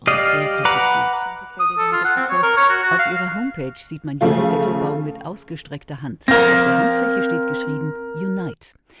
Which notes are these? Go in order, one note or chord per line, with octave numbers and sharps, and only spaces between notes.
G4 D5 D#5 F5
B4 F#5 A#5 B5 D6
D#6
A4
F4
F#5
C4
C#5
A#4
C#5
F#4
F#4
F5
C#3 F3 A3 F4
C4 A#4 F5 A#6